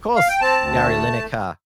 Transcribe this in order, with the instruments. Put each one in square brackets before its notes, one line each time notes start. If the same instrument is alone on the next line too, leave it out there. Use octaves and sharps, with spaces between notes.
[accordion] F5
G5
C4 A5
D2
A3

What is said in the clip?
course, Gary Lineker